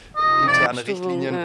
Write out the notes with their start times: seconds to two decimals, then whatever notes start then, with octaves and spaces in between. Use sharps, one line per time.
0.15 F2 C3 F3 C4 D#4 D#5
0.47 D5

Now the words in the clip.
äh, interne Abstimmung, Richtlinien, ja.